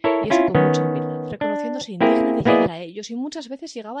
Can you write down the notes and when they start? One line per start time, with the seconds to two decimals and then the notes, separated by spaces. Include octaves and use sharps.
0.04 E4 A4 A#4 C#5
0.30 C#4 E4 F4
0.55 D#3 B3 C#4
1.41 D4
2.01 A#3 C4 E4 G4 G#4 A#4
2.45 A#3 B3 E4 G#4 D5 D#5